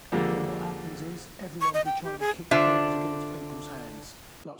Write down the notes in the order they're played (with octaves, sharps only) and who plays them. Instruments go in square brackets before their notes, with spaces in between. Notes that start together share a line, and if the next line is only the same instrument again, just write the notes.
[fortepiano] F2 D3 F3 G3 G#3 A#3
[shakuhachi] C#6
D#5
G5
G4
G#4
[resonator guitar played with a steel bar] D3 D4 F4 C5 E5